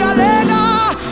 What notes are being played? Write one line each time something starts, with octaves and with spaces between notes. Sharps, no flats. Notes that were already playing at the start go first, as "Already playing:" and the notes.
Already playing: G#3 B3
A#3 C#4
F#3 A#3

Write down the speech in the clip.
alega,